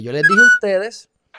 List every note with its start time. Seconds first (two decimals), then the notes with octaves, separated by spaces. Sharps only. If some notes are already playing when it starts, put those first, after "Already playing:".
0.23 G#6
0.30 E6
0.37 F#6